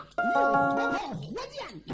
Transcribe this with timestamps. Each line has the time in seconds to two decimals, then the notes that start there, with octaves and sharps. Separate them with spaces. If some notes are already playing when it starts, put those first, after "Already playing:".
0.18 F5
0.35 C#4
0.54 C#4
0.77 A#4